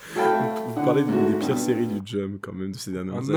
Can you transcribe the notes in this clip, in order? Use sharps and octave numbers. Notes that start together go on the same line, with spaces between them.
F#4 A4 F5 G5 B5
A3
D3 F#5
G#2 A3 F#4
G2 B2